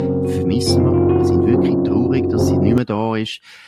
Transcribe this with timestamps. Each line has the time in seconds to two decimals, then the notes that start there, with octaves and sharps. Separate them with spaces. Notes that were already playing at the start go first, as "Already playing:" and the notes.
Already playing: F#1 F#2 C#3 F#3 C4 A#4
0.25 F#4
0.66 F#1 F#2 C#3 F#3 C4 F4
0.80 D#4
0.94 F4
1.09 F#4
1.52 F#1 F#2 C#3 F#3 C4
2.37 F#1 F#2 C#3 F#3 C4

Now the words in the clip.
vermissen wir. Wir sind wirklich traurig, dass sie nicht mehr da ist